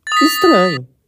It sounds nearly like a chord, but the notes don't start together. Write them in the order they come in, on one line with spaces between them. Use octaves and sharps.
A6 D#6 B6